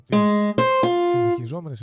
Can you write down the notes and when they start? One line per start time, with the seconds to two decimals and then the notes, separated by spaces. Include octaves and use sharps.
0.12 G#3
0.58 C5
0.83 F4